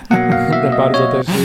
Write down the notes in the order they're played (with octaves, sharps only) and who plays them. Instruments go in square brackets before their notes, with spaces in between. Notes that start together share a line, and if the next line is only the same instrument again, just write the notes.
[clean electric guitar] B2 F#3 A#3 [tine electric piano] F#5
[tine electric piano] F5
E5
D#5
C#5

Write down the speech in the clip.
bardzo też